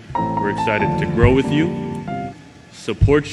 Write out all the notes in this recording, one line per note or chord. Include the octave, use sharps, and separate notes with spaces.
A1 A2 A3 C4 A#5
A#5
A5
F1 D#2 D3 F3 A5
F2 D3 G3 A#3
G1 C3 F5